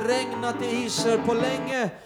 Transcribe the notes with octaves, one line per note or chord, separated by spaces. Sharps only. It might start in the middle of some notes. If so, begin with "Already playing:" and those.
Already playing: A2 A5
G3 D4 A#5
A2 A#5
G3 D4
F2
C#3 E3 A3 D4
F2
C#3 E3 A3 D4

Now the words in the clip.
regnat i Israel på länge.